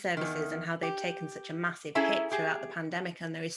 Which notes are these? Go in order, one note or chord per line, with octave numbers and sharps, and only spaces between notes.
E2 D#3
G4
C#4 E4 G#4 A4 E5 A#5
G4 G#4